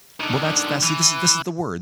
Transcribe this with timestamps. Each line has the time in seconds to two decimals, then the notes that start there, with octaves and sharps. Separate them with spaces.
0.20 D3 D#3
0.82 E3